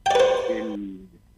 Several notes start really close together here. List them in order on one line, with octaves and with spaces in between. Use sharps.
G5 D5 B4 C5